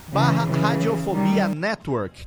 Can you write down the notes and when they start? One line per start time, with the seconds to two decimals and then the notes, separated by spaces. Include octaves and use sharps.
0.14 C#3 E3
0.47 C#3 E3
1.13 D#3 G3